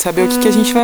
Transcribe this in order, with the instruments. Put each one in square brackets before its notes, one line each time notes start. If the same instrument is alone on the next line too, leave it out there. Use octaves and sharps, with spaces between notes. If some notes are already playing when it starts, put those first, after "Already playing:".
[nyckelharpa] B3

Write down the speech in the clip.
saber o que, que a gente vai